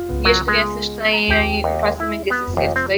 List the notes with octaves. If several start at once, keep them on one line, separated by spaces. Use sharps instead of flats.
F#3
G#3
A#5
G4
D#2
E4
B3
D#2
C4